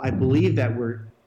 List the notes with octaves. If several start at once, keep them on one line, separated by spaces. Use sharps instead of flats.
G2
F#3
F#2
A2